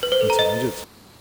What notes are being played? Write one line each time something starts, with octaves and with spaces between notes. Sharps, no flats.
B4
C5
A4
A#5
D#5